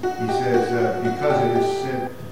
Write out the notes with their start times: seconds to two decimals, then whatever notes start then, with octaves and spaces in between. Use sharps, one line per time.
0.03 F#4
0.28 G4
0.54 F#4
0.80 F#4
1.05 F#4
1.23 A4
1.30 G4
1.55 G4